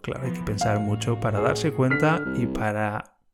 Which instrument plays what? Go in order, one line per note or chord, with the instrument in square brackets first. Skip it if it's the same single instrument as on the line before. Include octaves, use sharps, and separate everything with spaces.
[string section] E3 F3 B3
[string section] A1 F#4 [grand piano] F5
[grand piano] G#4
[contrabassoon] D3 [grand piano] F6 B6
[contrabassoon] C2